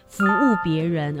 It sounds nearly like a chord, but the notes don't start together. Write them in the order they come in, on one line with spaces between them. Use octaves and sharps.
F6 D#6 A6 A5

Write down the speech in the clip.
服务别人。